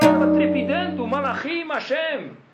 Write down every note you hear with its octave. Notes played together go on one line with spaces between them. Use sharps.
F#2 D4 D#4